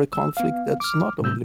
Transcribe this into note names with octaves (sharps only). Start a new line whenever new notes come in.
E6
B3 F5
D6 F6
A2 C3 G3 E6 G6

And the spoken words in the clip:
a conflict that's not only